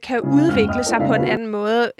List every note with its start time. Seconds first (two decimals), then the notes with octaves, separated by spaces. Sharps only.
0.22 C#3 G#4
0.48 F#1 D#2 G#2 F6 G7
0.68 D#5 G5 D#6 F6
0.85 A3 D4 F4 A4 A#4
0.99 E1 C#3 D#4 F5 A#5 B6
1.16 B2 D3 A#3 F4 A4 B4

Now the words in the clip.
kan udvikle sig på en anden måde.